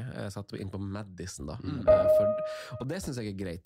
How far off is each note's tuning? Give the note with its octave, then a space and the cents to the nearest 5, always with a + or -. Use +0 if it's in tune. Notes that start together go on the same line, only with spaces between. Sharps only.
D#5 -10